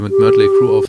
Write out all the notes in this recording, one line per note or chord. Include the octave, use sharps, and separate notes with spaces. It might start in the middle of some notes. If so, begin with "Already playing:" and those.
G4